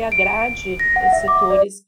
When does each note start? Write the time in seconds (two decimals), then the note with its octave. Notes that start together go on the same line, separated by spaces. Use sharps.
0.12 D7
0.80 A#6
0.96 F#5
1.12 E5
1.28 D6
1.50 D5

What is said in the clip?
agrade setores